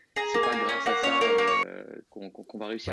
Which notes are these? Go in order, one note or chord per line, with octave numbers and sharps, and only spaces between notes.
G#4 A#5
A#3
G#5
A#3
C#4 G#5
A#3 F#5
C#4 C#5
A#3 A#4
A#3
C#5